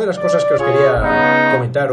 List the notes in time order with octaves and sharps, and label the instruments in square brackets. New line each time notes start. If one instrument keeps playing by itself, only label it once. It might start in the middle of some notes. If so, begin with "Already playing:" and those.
[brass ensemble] D5
F4 G#4 C#5
[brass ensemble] C#3 B3 [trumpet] D#4